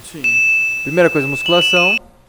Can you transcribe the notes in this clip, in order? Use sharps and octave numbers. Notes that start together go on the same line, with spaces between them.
E7
F#7
E7
D#7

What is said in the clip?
Sim. Primeira coisa, musculação.